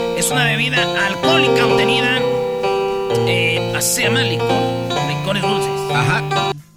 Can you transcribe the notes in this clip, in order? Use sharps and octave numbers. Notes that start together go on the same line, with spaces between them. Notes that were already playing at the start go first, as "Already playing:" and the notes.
Already playing: F3 A#3
D3
F3 F4
E4
C3 D4
A#3
A3
G3 A#3
E3
G3
A#2
F3
A#2
A#3
F3 C4
F4
D3 E4
G3
D3
G4
G3 F4